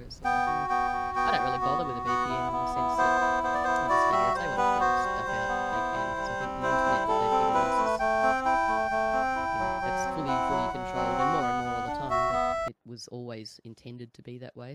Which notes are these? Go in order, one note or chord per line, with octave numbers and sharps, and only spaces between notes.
B3 G5
F#4
B3 G5
F#4
B3 G5
F#4
B3
F#4
B3 F#5
E4
B3
E4
B3 C5
E4
B3 C5
D5
E4 C5
F#4 D5
G3 E5
G3 C5
B3 B4
F#4 C5
G3
G3
B3
E4
G3
G3
C4
E4 C5
G3
G3 A4
C4
E4 B4
A3
A3 G5
C4
E4 G5
A3
A3
C4
E4
F#3
F#3
C4
E4 F#5
F#3
F#3
C4
F#4
B3
B3
D4
F#4 E5
B3